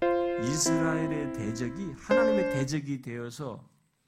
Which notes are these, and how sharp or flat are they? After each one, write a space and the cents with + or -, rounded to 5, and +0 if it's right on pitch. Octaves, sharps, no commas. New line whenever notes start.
F4 -15 C5 +0
C4 +0 E4 +0
D4 -40 C5 +0